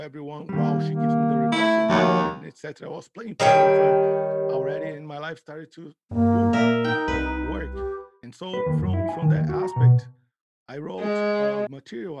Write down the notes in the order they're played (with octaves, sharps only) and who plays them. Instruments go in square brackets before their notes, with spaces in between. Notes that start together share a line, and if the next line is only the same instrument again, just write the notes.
[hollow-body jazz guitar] D#3 G3 [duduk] A#3
[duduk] A#3
[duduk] A3 [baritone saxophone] E4
[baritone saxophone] D#2 [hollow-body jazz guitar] F3 F#4 C#5
[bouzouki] D#3 G3 C#5 G5
[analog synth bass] G2 [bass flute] A#3
[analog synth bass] A#2 [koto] A#4 E5
[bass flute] D#4 [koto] G5
[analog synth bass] C2 [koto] B4
[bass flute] G4
[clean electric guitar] B4
D#2
F#2
E4
G#5
D#3
D#2
F#4
A#5
B2
[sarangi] G#3